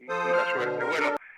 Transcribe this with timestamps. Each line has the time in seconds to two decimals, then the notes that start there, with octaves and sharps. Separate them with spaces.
0.09 F3 A4 C5 D#6
0.33 C5 F6
0.55 B2 D3
0.79 A#4
0.98 D4 A4 A#4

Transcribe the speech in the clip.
mala suerte. Bueno,